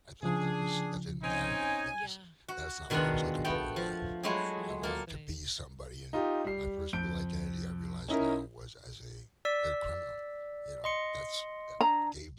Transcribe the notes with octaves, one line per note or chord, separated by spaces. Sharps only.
C#3 F3 D4 G#4
C4 C#4 D#4 G#5
F#4
B2 D#3 G#3 D4 F4 F#5
A3 B3 G5
F3
F#3 G#3 A3 E4 G4 G#4
A#3 A4
D#4 F4 G4
G3 C7
F2 G6 D7
C#4 D#4 E4 A#4
D5 E6 B6
D#5 C6 C#7
D4 A#5